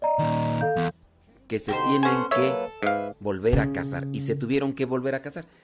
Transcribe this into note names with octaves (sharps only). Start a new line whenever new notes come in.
D5 D#5 A#5
A#2 D#3
A4 F5 G6
E2
B2 D3 D#4 G4 A#4 C5
B3 C#4 A4 C5 F#5 G#5
F#3 A#3 A4 B4 C#5 E5
G#2 B4 E5 F5
C#3